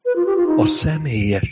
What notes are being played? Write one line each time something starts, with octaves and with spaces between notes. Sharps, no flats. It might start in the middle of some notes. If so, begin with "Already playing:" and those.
B4
F4
G4
F4
D#4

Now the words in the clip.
a személyes